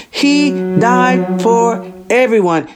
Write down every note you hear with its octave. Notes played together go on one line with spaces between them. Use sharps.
F#3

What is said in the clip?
He died for everyone.